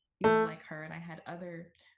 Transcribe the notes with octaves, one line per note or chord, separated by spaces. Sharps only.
A3